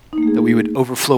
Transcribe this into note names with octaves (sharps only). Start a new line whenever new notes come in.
A3 A#3 D#4 G#4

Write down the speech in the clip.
that we would overflow